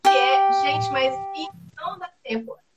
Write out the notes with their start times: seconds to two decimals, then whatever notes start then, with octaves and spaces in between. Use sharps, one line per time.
0.05 G4 G5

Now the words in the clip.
que é. Gente, mas não dá tempo.